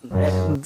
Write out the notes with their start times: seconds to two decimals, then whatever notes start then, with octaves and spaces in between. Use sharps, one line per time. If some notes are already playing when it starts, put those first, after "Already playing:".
0.12 F#2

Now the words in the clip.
é,